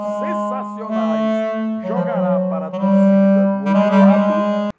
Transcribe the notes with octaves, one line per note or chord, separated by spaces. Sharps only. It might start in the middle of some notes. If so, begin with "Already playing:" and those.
Already playing: G#3
A3
F#3
F3
F#3
F#3
G3
G3
G#3
G3
G#3